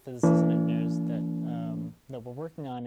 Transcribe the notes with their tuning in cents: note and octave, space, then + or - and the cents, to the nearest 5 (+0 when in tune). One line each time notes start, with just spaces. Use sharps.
E3 +25 A#3 -25 D4 -45